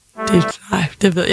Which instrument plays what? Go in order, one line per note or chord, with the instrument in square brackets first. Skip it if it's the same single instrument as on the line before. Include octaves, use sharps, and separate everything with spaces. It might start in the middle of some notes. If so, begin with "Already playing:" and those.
[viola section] G3 B3 E4 G4 [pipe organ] A3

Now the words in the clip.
det, nej, det ved jeg.